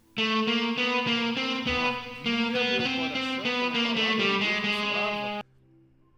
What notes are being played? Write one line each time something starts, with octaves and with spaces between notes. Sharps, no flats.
A3
A#3
B3
A#3
C4
B3
A#3
B3
B3
C4
C4
B3
A#3
A3
G3
G#3
G#3